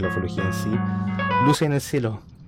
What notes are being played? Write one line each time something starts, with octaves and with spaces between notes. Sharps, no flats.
G#2 F3 C#5
G#2 F3 C#5
G#2 F#3
G#2 F#3
C#5
B4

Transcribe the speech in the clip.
la ufología en sí, luce en el cielo.